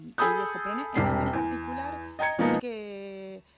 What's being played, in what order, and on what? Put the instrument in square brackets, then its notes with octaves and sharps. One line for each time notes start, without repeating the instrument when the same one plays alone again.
[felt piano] G#4 A4 B5 D#6 G6
E1 C3 G3 C7
E2
D#5 G5 A#5 G#6 C#7
B2 F3 G#3 A#3 B3 D#4